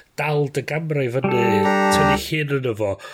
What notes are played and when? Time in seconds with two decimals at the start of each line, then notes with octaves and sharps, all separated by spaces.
1.24 G3 A4
1.64 D4 G4 A#5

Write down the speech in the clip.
dal dy Gymraeg fyny, tynnu mm. hyn yn fo,